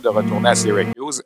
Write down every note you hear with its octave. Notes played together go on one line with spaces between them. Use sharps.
A2 F#3 A#3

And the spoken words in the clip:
de retourner à Syracuse.